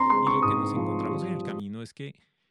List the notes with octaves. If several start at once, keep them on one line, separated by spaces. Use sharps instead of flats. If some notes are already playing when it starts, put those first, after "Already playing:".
Already playing: C4 A#5 C6
G#3 C6
C#6
G#2 D#6
F3
G3